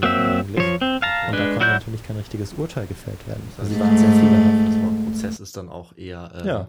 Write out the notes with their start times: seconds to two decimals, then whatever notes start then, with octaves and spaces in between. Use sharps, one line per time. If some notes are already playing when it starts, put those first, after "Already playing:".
0.03 F#3 A#3 C4 E5
0.57 F3 C#5
0.81 C4
1.02 F5 A5 A#5
1.33 G#3 D4 B4
1.60 F#3 E4 F#4 D5 G6
3.72 G#2 A3